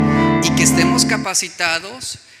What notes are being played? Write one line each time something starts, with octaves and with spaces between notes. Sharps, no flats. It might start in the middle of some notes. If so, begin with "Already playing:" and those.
Already playing: E2 D3 A3 D4
E4
E2 D3 A3 C4
F4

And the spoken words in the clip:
y que estemos capacitados